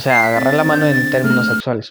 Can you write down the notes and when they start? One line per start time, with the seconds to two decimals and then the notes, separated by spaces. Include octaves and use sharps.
0.10 C7
0.22 B6
0.35 C4 A6
0.65 D3
0.72 G6
0.80 A6
0.94 C4
1.24 A3 F6